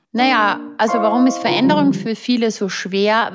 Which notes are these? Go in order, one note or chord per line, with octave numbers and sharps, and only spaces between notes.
A#3 D4
E4 C5 D#5 F5 C6 C#6
D3 F4 B4 A#5
D3 D#3 F3 G3